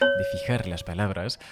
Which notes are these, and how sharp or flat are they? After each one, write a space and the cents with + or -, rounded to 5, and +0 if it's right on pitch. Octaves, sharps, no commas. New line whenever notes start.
C#5 +5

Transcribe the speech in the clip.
de fijar las palabras,